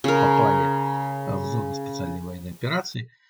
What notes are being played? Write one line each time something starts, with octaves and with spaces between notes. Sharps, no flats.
C#3 A#4